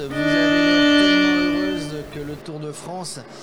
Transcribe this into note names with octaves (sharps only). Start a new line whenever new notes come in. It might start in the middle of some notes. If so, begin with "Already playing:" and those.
D4 D#5